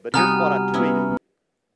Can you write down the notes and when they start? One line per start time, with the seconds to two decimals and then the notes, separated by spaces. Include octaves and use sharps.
0.14 C3 G3 B3 D#4 F#4 G#5 A#5 F6
0.74 B3 C#4 E4 D#5